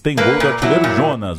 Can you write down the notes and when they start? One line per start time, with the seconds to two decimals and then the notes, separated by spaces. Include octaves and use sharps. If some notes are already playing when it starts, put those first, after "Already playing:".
0.17 A#3 B4
0.40 A#2
0.62 F#3 E4
0.84 A#2